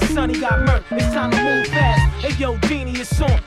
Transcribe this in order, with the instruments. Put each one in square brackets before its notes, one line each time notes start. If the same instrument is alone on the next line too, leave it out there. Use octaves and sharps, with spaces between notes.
[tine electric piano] D#4
C5 F6 F#6
A#3 D#5
[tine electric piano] G#4 [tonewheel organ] G#5
[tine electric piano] C#3 [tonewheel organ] A#5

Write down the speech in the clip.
Sonny got murked. It's time to move fast. Hey yo, Beanie is on.